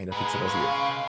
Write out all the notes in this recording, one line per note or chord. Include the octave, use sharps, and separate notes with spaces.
G#2 G#3 B4 B5
C#3 F5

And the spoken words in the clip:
renda fixa brasileira.